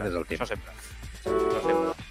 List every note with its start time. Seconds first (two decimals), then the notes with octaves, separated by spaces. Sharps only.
1.26 F#3 G3 A3 E4 F#4
1.63 F#2 E3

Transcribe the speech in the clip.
Aquest és el tema. Això sempre. Això sempre.